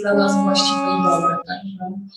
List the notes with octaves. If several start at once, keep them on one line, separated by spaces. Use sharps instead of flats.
C#4
D#6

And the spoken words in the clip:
dla nas właściwe i dobre. Także